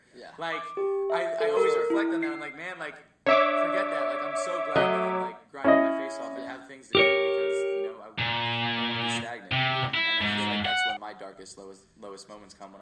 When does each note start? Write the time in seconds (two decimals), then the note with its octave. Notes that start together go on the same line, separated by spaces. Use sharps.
0.52 D6
0.77 G4
1.10 E5
1.40 A4
1.57 A#4
1.90 E4
2.23 C7
3.26 D4 C#5 E5 D6
4.76 F#3 A3 D#5
5.64 C#4 E4 D#5
6.95 G4 A#4 C#5
8.18 A#2
9.52 C3
9.95 E4
10.22 G#2
10.65 F#5